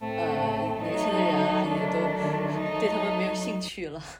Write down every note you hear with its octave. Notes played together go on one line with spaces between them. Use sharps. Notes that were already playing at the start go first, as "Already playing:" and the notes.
Already playing: A2 A3 C4
F#3 A3 D#4
D#3 F#3 A3 D4
F#3 A3 D#4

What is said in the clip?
呃，年轻的人啊也都对他们没有兴趣了，